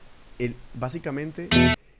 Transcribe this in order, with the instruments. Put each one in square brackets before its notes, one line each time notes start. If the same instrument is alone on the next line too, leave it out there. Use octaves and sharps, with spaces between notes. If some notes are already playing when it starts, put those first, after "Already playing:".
[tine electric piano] E2 B2 [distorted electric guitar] A3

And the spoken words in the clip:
El, básicamente,